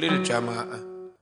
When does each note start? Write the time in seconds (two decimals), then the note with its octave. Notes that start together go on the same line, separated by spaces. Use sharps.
0.09 F#3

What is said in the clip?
lil jamaah.